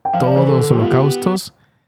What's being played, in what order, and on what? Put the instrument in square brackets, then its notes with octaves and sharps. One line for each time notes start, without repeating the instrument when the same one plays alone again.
[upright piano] G5
[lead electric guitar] F3 [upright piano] F5
[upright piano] D5
[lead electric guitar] E3 [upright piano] C5
[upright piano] A4
[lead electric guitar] D3 [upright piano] A4
[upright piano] G4
[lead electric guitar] B3 [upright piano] F4
[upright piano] G4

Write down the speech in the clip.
todos los holocaustos